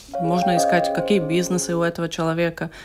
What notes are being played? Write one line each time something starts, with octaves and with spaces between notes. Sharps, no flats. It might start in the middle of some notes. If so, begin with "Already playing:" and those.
C#4
C#5 F5
G#4
F5
G#4 G5
C#5 F5
C#4 C5 D#5
C#4
G#4
C5
G#4
C#4
C#4
G#4
G#4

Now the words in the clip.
можно искать, какие бизнесы у этого человека.